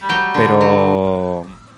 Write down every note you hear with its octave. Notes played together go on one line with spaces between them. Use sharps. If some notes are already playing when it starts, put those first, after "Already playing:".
Already playing: G3 B5
F#3 G5
D3
F#3